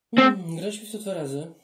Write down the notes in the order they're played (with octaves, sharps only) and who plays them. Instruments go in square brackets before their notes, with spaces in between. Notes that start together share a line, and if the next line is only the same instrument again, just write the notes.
[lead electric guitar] C4